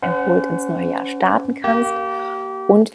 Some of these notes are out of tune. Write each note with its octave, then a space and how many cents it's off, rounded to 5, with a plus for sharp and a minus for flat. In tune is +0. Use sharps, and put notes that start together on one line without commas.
C#4 +10 C5 -40 F#5 +5
A#3 -5 G4 -30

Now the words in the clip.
erholt ins neue Jahr starten kannst. Und